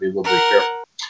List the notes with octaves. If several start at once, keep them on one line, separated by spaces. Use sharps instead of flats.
A#4 F#5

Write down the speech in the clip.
be a little bit careful.